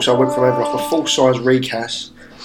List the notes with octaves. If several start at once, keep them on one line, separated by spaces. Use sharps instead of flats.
D4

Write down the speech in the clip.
So I went from having like a full size recast